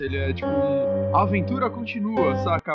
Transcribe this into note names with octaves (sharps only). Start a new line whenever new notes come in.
F2
G2 C#4
G2
G2 C4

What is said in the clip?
ele é tipo um. A aventura continua, saca?